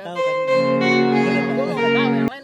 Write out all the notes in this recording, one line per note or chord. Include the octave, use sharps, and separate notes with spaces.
C5
C#3 F3 A#3 C5
F#4
G#4
C#3 F#3 A#3 A#4